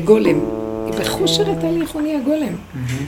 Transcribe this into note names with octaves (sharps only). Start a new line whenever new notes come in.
A2 D4 D#4 F4
E3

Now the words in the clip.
גולם. היא בחוש הראתה לי איך הוא נהיה גולם.